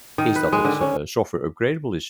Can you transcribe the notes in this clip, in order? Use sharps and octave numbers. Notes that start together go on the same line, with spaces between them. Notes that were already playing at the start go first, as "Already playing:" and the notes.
D#3
B4
G#3
D3
C#4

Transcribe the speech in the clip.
is dat het eh, software upgradable is.